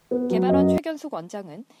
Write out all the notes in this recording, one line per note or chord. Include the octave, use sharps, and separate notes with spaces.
B3
F#3
F#2 D#5